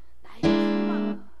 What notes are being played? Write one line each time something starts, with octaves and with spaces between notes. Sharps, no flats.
G#3 A#3 D4 E4